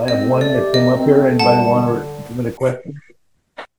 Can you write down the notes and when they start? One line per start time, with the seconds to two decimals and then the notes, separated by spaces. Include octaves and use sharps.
0.08 C4 D#5
0.30 A3
0.41 D5
0.52 G4
0.74 A#2 D#5
0.95 C4
1.18 A3
1.39 G3 F#5 A5
1.61 D3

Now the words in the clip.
I have one that came up here. Anybody want to submit a question?